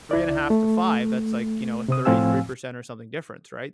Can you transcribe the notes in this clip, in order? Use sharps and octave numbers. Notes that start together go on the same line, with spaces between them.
C#2 E4 D5
A3
C3 C4 D#6
A2 F3 C4 F5 G#5 E6